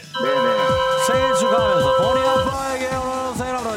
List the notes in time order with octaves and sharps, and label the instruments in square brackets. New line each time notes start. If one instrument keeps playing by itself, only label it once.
[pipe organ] C5 B5 C6 E6